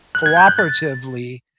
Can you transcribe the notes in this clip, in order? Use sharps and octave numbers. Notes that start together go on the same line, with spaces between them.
F#6
G#6
G6
F#6
A6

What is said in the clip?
cooperatively